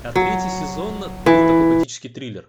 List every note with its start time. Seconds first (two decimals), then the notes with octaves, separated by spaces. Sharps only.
0.16 F#3
1.26 E3